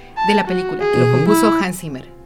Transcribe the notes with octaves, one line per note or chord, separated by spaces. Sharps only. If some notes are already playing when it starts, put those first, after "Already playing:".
A5
F#4
G#4
E4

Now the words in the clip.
de la película, que lo compuso Hans Zimmer,